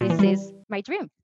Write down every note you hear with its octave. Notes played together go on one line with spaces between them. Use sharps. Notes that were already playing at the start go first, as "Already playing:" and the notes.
A#2
E3
G3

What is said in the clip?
This is my dream.